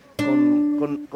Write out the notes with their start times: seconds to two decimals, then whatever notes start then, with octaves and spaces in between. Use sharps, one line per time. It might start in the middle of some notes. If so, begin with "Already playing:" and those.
0.19 D4